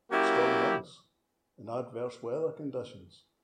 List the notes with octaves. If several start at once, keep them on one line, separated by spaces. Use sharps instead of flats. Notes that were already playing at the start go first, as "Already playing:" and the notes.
F#3 A#3 C#4 E4 G4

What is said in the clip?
strong winds and adverse weather conditions.